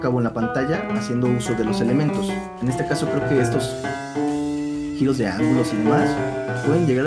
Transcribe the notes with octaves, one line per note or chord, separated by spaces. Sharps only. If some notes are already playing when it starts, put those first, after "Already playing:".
Already playing: E3
B3
G#3
G#3
G#3
F#3
G3
G#3
G3
F#3
F3
E3
C3
B2
A#2
C3
C#3
D3
D#3
E3
D#3
D3
C#3
C3
C3
B2
A#2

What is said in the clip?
cabo en la pantalla haciendo uso de los elementos. En este caso creo que estos giros de ángulos y demás pueden llegar